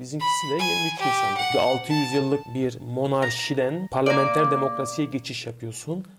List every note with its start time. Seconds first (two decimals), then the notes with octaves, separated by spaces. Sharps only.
0.20 B5
0.59 G#5
0.99 G4
1.37 F#5
1.90 A5
3.22 A#5
4.06 A#3 D5